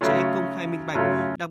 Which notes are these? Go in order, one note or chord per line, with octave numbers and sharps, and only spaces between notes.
C#3 F#3 A3 C#4 F4
C#3 F#3 A3 C#4 F4